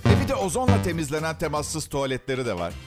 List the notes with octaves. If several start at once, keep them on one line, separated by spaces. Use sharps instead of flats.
F#2 A#2
G2